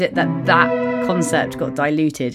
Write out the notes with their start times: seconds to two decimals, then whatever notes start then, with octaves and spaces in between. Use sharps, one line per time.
0.12 C3 E3 C#4 E4
0.46 B3 B4 E5
1.31 C3